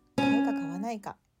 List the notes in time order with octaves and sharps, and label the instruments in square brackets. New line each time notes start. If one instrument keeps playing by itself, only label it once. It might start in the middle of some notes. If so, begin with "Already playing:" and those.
[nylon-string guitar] C#4